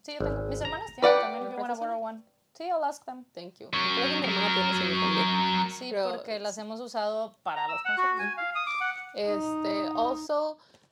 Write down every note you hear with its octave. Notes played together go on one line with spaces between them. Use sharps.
G#1
A#5
B4 D5 F#5 G5
F#3 C#4
F#3 A#4
A#5
E6
F#5
F#4
G#5
F5
D#6
D6
F#5
D#4